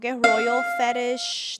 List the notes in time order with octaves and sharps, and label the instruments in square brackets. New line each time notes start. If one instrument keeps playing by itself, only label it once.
[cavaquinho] F5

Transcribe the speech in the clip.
que es Royal Fetish,